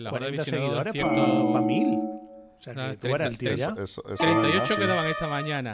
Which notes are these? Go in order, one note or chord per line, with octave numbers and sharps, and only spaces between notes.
A3 A#3 D#4 E4 C#5 F#5
E4 D5 D#5 A5 C7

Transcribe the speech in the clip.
Las horas de 40 visionado seguidores cierto- para mil. O sea, que Ah, tú eras el tío 30, ya. Eso, eso, eso no es 38 nada, sí. quedaban esta mañana.